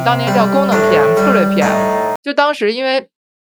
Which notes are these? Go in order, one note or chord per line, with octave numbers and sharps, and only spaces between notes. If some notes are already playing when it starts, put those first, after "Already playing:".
Already playing: C3
G3
A2 D4
G3
A2 D#4